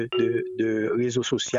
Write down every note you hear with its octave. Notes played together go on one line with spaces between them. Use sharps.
F#4